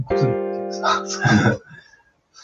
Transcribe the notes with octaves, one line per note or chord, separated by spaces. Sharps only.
G3 F4 G4 A#4 C5 F5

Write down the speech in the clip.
移るっていうさ。